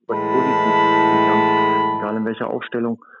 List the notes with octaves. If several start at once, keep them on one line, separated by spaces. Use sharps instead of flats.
A2 E3 G#3 A5 B5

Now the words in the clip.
über die positiven. Und ich finde, wir haben, egal in welcher Aufstellung,